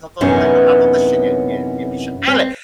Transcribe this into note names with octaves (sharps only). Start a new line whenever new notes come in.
F#2 C3 E3 B3 C#4 D#4
C4